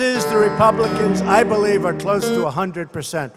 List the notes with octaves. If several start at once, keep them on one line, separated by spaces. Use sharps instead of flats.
D#2 D3 D#3 G3
F#3
A#3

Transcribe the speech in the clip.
is the Republicans, I believe, are close to 100%,